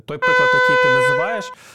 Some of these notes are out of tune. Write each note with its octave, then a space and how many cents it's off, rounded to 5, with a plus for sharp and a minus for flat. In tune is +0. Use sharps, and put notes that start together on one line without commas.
B4 +35